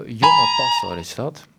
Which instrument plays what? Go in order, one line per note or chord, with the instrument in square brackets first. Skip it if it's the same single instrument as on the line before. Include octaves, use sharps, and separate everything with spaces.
[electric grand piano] G#5 B5 [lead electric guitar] A#5